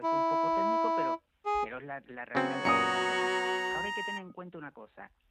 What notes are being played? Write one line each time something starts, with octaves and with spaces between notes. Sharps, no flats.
E4
G#4
C#3 F#3 B3 C4 F#4
F#2 A#2 A#5 D#6 C#7